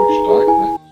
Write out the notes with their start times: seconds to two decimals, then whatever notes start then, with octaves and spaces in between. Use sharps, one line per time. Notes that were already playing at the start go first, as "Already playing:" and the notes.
Already playing: G#4 B4 G#5 A#5
0.09 D#4
0.28 G#4 B4
0.47 E4 G#5